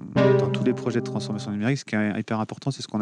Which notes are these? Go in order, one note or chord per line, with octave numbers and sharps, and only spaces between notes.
C3 G3 G#3